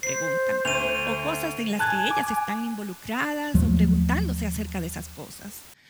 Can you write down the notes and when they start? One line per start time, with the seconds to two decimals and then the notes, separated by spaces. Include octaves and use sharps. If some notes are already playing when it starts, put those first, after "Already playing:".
0.03 C5 C7
0.65 D2 D#7 F7
1.79 G#5 A5 F#6 G#6
2.11 D6
3.54 D#2 F3 F#3 A3